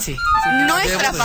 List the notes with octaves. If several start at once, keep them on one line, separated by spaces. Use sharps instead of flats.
F6
D#6
A5
G5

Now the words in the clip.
Sí, sí. Nuestra decirlo.